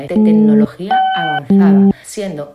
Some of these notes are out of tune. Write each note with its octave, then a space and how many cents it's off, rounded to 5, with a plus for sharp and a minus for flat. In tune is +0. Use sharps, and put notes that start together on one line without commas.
A3 -45
F#5 +45
G3 +5